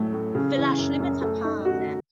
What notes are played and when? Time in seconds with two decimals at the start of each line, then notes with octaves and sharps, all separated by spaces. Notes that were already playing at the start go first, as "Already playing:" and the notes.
Already playing: A2 F#3 A3
0.13 A2
0.35 C#3
0.58 E3
0.78 F#2
1.00 F#2
1.22 A3
1.45 D#4
1.65 F#4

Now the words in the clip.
ולהשלים את הפער הזה.